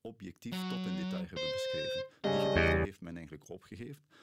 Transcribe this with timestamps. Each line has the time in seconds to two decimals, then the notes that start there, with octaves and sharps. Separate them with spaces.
0.52 F#3
1.37 C5
2.24 G2 C#3 D#5
2.56 E2